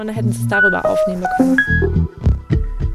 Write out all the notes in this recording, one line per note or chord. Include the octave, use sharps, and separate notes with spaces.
A#2
F#6
D#5
F#5
C4
G#6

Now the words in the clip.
Und dann hätten sie es darüber aufnehmen können.